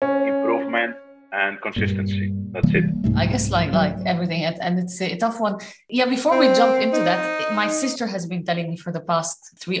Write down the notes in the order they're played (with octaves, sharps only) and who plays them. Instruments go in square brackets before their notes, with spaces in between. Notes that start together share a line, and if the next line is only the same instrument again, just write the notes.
[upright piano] C#4
[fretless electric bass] G2 A#2
C3 E3 G3 A#3
C2 G#2 C3 A3
F#3
[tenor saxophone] C4
D#4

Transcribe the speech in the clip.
improvement and consistency. That's it. I guess like like everything, and it's a tough one. Yeah. Before we jump into that, my sister has been telling me for the past three